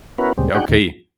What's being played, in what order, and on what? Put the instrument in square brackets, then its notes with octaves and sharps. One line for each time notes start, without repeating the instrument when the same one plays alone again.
[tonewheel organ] B3 C#4 E4 F#4 A#4 B4
D2 A#2 C#3 G3 G#3 C4
D4 D#4 F#4 G#4 F#5 G5
D2 A2 D#3